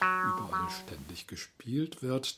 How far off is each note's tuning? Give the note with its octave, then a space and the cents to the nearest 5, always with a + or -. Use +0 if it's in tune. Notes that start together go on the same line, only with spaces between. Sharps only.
F#3 -5
F#3 +20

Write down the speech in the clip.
überall ständig gespielt wird.